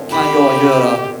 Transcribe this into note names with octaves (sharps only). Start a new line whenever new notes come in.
G4 B5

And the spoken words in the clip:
kan jag göra